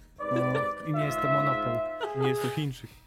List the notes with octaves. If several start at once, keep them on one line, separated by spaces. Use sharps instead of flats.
G#2 C3 B4 D5
G#2 F4 E5
G#4